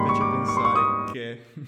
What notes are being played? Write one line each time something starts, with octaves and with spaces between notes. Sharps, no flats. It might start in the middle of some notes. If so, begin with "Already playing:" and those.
Already playing: G#2 D#3 G3 A#3 B5 C6
C#6
D6
C#6
C6
C#6
D#6